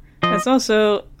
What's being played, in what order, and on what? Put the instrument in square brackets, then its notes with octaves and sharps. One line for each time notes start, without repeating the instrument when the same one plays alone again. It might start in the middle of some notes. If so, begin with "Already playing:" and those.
[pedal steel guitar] F3 D#5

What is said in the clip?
It's also